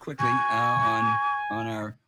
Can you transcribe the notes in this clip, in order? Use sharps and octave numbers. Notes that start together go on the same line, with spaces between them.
G#5 C#6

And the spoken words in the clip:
quickly uh, on on our